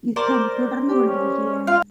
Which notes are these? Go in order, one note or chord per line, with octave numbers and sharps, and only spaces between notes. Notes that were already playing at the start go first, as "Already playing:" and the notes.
A#4 C5 D5
G4
C#4
F4 F5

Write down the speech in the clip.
യുദ്ധം തുടർന്നുകൊണ്ടിരിക്കുകയാണ്.